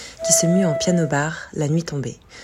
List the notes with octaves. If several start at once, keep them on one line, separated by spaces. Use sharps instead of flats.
E5